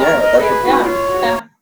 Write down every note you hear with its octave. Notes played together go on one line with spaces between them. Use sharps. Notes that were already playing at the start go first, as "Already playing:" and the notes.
Already playing: A#4
D#5
G#4 B4
F#4
F4 C#5
F#4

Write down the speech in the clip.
yeah, that would be yeah, really cool, yeah.